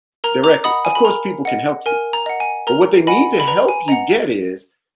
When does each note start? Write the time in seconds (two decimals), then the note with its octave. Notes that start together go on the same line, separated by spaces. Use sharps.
0.24 A#4 A#5
0.43 A#5 D6
0.64 D#5 F#5 B5 D#6
0.85 G#5
0.95 B5
1.05 A#4 A#5
1.45 D#5 F#5
1.86 A#4 G#5
2.13 A#5
2.26 D#5 F#5
2.40 G#5
2.67 A#4 A#5
3.07 D#5 F#5 G#5 B5
3.40 B5
3.48 B4 A#5
3.69 G#5
3.88 D#5 F#5 A#5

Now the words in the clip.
directly. Of course, people can help you, but what they need to help you get is